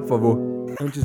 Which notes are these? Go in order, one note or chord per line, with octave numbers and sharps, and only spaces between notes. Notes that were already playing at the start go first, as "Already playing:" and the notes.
Already playing: B2 G#3
B2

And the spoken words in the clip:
por favor. Antes